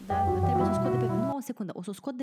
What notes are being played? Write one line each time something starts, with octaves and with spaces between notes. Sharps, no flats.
F#2 G4
F#2 F#4
E3 G4
F#4
G3 E4
B2
F#4
B2
G3 E4